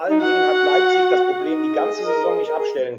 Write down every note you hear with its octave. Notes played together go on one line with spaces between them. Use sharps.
D#4
F#4 F#5
F#4
D#4 D#5
G#4
G#4
A#4
G#4
A#4
G#4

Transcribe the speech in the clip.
allen Dingen hat Leipzig das Problem die ganze Saison nicht abstellen